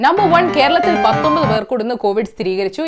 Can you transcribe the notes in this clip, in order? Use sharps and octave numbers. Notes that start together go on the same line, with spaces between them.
A1
A#2
G3
F5
G#3
G5
D3
C6
D#2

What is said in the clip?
നമ്പർ വൺ കേരളത്തിൽ പത്തൊമ്പത് പേർക്കുടുന്ന് കോവിഡ് സ്ഥിരീകരിച്ചു.